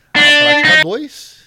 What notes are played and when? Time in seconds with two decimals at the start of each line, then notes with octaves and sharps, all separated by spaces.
0.16 D4
0.65 D#4